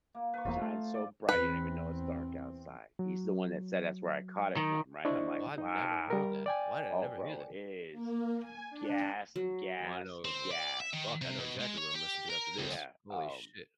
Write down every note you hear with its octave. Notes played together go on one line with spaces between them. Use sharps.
A#3
B4 C#6
F1 E2 A#3 C4 F4
A3
D5
E2 E3 C4 B4
F#3
D#3
D4 E4 C5 D5 D#5 C#6
D#4
G3 A#4
D5 G5 G#5
A#3
G#5
D4
F#3
C4
D5
E5
D#3
C3
B2
G#3
C#5
G4
A#4
C#2